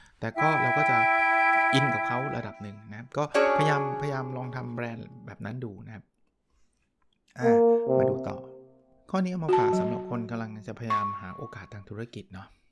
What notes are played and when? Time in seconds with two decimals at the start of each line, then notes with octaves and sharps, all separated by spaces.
0.36 E4 E5 G5
3.34 C#4 D4 F#4 G#4 C#5 G#5
7.43 A#3
7.87 C3
9.49 F#4 A5
9.73 F#3
10.90 C#6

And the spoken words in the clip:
แต่ก็เราก็จะอินกับเขาระดับหนึ่งนะครับก็พยายามพยายามลองทำแบรนด์แบบนั้นดูนะครับอ่ามาดูต่อข้อนี้เอามาฝากสำหรับคนกำลังจะพยายามหาโอกาสทางธุรกิจเนาะ